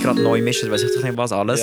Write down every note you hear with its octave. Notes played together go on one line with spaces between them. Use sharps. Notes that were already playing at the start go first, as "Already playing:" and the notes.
Already playing: F#3 A#3 C#4 E4
G#4 A#4
G4 A4
F#4 G#4
G4